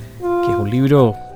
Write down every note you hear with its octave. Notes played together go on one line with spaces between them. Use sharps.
F4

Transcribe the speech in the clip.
que es un libro